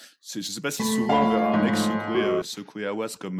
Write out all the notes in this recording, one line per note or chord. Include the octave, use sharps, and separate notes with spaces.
A3 B5
A3 F4 C#5 F5 B5
G#2
F#4 G4 D#5